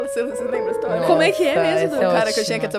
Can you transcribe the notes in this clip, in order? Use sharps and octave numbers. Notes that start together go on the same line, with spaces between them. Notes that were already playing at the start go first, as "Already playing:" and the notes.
Already playing: C#5
B4
C5
A4
A#4
C#5
C5
D#5
D5
D#5
E5
D#5
E5
D#5
C#5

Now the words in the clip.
Você, você lembra a história? Como é que é Nossa, mesmo, essa O é cara que eu tinha que ótima.